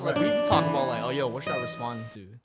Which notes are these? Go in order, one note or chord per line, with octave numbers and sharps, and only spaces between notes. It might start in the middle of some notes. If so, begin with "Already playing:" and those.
D4
E3
D#5